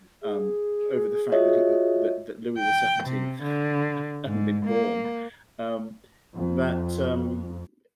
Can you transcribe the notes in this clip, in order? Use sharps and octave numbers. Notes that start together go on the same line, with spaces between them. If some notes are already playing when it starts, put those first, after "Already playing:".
G#4
F4 F#4 C#5 D#5 E5
G5
C3
D3
G#2
A#3
F2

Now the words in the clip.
um, over the fact that he that, that Louis the Seventeenth hadn't been born um, that um,